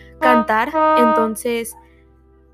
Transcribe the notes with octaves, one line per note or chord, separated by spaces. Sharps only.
D#4
D#4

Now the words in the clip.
cantar, entonces